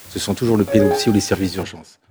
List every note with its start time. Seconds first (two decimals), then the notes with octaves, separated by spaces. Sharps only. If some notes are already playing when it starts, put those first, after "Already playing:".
0.68 C#5
0.79 G#4
0.91 G5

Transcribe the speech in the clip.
Ce sont toujours le pédopsie ou les services d'urgence.